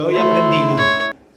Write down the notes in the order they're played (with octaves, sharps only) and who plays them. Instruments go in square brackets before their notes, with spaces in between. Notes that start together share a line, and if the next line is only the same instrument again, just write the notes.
[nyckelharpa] A3 [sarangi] E4 [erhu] C6
[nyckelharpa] C#5